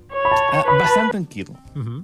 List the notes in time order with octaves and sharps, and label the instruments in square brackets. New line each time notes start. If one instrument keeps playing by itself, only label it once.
[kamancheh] C#5
[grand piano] B5
A5
A5
[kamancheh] B4 [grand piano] B5
[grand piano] A5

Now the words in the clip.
Uh, bastant tranquil, uh -huh.